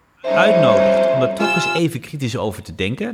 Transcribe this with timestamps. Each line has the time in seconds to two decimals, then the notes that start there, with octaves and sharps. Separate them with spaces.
0.25 F2 G3 C#4 D#4 C5 E5
1.39 C3 F4 G#5 E6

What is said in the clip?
uitnodigt om daar toch eens even kritisch over te denken.